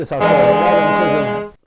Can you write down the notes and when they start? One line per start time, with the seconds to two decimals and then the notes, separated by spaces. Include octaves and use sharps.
0.21 E2 G2 G#3 A#4